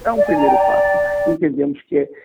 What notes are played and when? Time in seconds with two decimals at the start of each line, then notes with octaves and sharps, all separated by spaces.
0.17 D5
0.27 G#5
0.37 A#5
0.47 G5
0.57 D5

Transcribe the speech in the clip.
É um primeiro passo. Entendemos que é